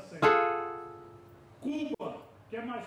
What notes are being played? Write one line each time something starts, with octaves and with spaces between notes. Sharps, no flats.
F4 G#4 A4 F#5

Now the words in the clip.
100. Cuba, que é mais